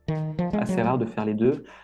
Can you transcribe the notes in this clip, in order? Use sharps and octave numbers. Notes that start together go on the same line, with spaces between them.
D#3
F3
G#3
F#3